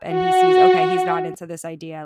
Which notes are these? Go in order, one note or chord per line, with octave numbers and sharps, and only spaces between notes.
F#4